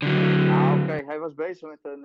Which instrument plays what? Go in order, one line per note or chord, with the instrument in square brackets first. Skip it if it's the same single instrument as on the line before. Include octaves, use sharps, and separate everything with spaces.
[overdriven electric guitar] D3 F#3